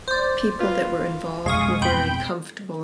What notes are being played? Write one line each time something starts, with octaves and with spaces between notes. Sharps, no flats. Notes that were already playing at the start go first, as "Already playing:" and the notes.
C5 D5
F4 B4
F1 B1 G#3 F5 C#6 D#6
F2 B2 G5 B5 C6 G6